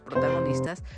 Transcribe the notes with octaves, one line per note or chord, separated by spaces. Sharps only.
F1 C5
C3